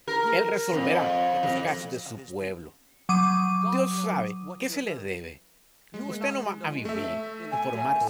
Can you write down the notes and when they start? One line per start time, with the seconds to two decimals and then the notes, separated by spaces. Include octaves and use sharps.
0.08 A#4
0.73 F2
1.43 F2
3.09 F#3 D6 D#6 D#7
5.94 G#3
6.85 A3 E5
7.51 G#5